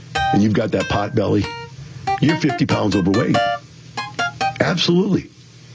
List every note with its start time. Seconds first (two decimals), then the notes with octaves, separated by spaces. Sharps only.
0.15 D#5 G5
0.80 C5
1.44 A#4
2.07 G4
2.29 D#4
2.49 F4
2.70 A#4
2.92 C5
3.14 D5
3.34 D5 F5
3.97 G#5 C6
4.19 F5 G#5
4.41 D#5 G5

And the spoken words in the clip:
and you've got that pot belly, you're 50 pounds overweight. Absolutely.